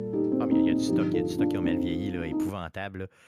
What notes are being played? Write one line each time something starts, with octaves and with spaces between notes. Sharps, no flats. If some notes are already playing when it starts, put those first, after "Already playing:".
Already playing: A#2 G3 A4
D#4 G4
C4
C4 D#4
C4
G2 D3 F3 D#4 G4
F4 A4
D4 F4
C4 D#4
D#4